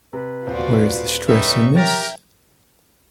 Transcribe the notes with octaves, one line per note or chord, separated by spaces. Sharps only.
C3 B4
D#1 C4 F4 F#4 D5
G3 B3 C#4 D#4 E5 C#6
G4 A#4 C#5 E5 G5 A#5 A6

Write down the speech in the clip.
where is the stress in this,